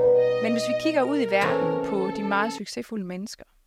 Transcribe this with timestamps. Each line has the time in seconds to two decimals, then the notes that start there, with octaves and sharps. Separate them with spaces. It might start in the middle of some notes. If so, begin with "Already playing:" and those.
Already playing: B2 G3 B3 D#4
0.18 D#5
1.00 A#4
1.41 C3 E3 A3 C#4
1.82 A4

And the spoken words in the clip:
Men hvis vi kigger ud i verden på de meget succesfulde mennesker,